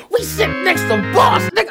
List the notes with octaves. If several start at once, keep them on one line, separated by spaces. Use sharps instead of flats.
D#2
D#5
C4 C#5
G#2 G#4
G#2 A#4
F#3 C5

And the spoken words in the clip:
We sit next to boss, nigga.